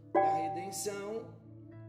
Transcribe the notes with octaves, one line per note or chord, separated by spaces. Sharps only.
F#4 D5 G5